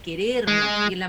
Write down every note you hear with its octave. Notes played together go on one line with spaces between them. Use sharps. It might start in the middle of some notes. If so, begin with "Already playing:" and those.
G#3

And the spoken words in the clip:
querernos y en la